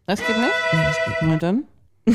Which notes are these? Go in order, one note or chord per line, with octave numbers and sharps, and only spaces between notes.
B4 E5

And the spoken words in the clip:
Das geht nicht? Nee, das geht nicht. Na dann?